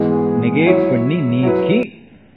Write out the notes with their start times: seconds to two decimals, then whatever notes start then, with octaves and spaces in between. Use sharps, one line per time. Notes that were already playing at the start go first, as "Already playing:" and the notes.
Already playing: G#2 E3 G#3 B3 G#4
0.66 F#3 E4 C#5
1.43 F#3 E4 B4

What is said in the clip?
நெகேட் பண்ணி நீக்கி